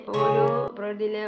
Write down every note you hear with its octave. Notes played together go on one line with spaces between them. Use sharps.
C#3 E3 G#3 C#5